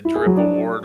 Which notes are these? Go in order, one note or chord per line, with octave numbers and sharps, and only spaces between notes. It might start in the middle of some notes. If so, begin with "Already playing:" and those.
E4
G#4
F#3
D4